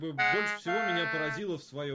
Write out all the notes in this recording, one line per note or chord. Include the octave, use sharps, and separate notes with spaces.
G#3 F#5
A3 F5